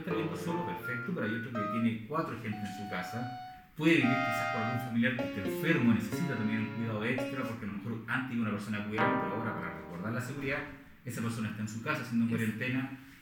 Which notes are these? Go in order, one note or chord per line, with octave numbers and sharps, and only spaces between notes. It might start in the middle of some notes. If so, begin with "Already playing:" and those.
G2 D#3 F3 A4
A#2 A5
F6
F#6
D#5 D#6 E6 G6
F#5
D#5 F5 G5
C#4
F3
C#3
C#4
D#3 G3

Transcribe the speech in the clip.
estar viviendo solo, perfecto, pero hay otro que tiene cuatro gente en su casa puede vivir quizás con algún familiar que esté enfermo, necesita también un cuidado extra, porque a lo mejor antes iba una persona a cuidarlo, pero ahora para resguardar la seguridad, esa persona está en su casa haciendo cuarentena.